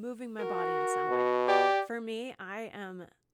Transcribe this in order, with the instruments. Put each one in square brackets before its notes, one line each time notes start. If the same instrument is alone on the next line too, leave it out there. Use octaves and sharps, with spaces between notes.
[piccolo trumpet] F#4 [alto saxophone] A#4
[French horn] B2
[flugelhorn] G4 [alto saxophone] D5